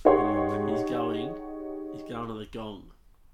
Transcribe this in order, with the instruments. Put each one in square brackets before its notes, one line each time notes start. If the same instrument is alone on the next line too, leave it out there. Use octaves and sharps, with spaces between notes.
[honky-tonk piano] D#4 G4 G#4 C#5 F#5 C6